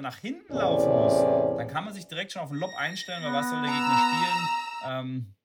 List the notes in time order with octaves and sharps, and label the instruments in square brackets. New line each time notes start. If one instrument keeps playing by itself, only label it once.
[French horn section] E2 A2 C3 C#4 D5
[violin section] A#6
[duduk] B3
[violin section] A#5 E6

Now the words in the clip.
nach hinten laufen muss, dann kann man sich direkt schon auf den Lob einstellen, weil was soll der Gegner spielen? Ähm,